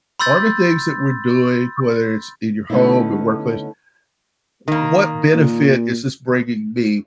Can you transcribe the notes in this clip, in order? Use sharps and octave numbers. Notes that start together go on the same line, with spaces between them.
B5 C6 E6 G6 A6
D3 A3 B3 C#4 D#4 E4
D#3 A#3
A#2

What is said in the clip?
are the things that we're doing, whether it's in your home and workplace, what benefit is this bringing me?